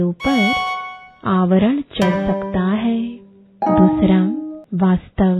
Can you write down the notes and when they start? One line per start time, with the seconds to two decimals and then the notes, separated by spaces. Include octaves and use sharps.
0.21 F#5 C#6
2.02 G3
3.62 D#4 G#5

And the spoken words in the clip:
ऊपर आवरण चढ़ सकता है। दूसरा, वास्तव